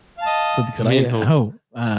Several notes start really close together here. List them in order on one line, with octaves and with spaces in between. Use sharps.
F5 A5 D#5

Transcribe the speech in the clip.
صدق مين هو؟ هو آه.